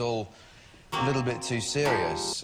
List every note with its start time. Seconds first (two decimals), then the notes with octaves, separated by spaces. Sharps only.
0.92 F#3 A#3 C4
1.85 A#2 F3 G#3 D#4 F4 G4